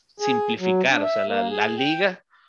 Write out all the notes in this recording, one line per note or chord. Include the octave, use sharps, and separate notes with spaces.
G#4
F#3
D4
E5
A#3
G#4
G5